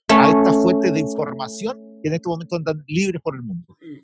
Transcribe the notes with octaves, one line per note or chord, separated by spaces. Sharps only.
A3 C#4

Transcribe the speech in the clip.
a estas fuentes de información que en este momento andan libres por el mundo.